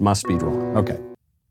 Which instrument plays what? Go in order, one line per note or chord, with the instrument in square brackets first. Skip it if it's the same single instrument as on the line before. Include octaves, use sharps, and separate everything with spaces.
[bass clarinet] A#2 [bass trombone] B3 [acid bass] F#4